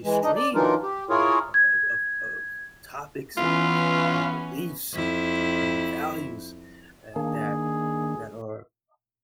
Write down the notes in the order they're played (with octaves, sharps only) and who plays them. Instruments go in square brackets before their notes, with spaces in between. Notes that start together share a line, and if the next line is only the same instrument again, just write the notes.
[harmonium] E3 G#3
D4 D#4 D#5
D5
E3 F#3 D4 D#4 F4 A#4
G4
E4 F4 G#4 A#4 C#5
[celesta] G#6
[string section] E3 B3 C#4 [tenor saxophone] F4
[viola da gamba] F2 E4
[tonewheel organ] D#3 A#3 D4 [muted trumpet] G#4